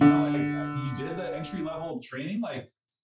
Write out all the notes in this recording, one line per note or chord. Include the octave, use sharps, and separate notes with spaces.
D3